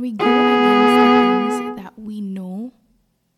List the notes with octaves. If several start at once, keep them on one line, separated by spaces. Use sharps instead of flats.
B3 G#4